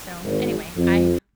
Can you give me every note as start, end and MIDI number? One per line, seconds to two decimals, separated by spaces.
0.24 0.56 32
0.76 1.16 41